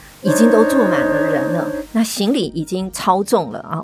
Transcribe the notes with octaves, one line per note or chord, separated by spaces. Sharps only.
D4 D#4 C5 C#5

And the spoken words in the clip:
已经都坐满了人了，那行李已经超重了啊！